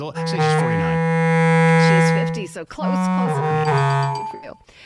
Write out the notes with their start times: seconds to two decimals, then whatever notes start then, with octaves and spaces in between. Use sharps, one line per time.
0.15 E3
0.37 D#3
0.59 E3
2.81 F#3
3.26 D#3
3.34 C#3
3.41 D#3
3.65 D#3
3.71 C#3